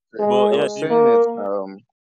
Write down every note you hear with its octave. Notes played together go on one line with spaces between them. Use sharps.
G#3
A#3